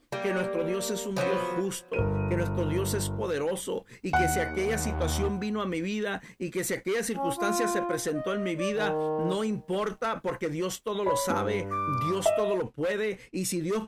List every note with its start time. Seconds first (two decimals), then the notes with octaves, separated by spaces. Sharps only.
0.12 G3 A#3
1.17 F3 F#3 A#3 B3
1.93 G1 A#4 D#7
4.13 D#2 F#5
7.15 C#4
7.37 F4
8.14 D#5
8.58 D5
8.74 D#3
11.06 C#5 B5
11.30 G2
11.71 D6
12.26 D#5 E5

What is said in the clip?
que nuestro Dios es un Dios justo, que nuestro Dios es poderoso y que si aquella situación vino a mi vida y que si aquella circunstancia se presentó en mi vida, no importa porque Dios todo lo sabe, Dios todo lo puede y si Dios